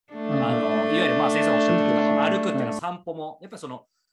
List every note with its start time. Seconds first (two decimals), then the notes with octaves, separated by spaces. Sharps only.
0.13 A3 D4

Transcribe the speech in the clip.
あの、いわゆるまあ先生がおっしゃってる、多分歩くっていうのははい。散歩も、やっぱりその、